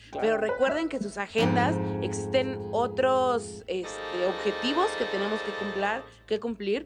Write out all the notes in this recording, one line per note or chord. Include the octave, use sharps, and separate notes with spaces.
G5
B4
E5
F2 G#2 C4
F3 G3 A#3 D#4 G#4 A4